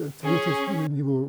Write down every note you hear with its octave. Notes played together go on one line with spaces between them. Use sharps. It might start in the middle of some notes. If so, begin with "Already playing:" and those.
C#4 G#4